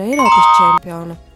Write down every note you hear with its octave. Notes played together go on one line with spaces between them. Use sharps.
C#7
C6
A#5
D#6